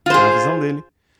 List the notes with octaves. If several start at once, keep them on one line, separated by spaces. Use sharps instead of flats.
F4 G#4 C5